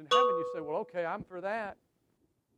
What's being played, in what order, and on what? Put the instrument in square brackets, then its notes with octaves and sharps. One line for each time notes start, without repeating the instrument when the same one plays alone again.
[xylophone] B4 C#6 D#6 F7 F#7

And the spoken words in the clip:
in heaven? You say, well, okay, I'm for that.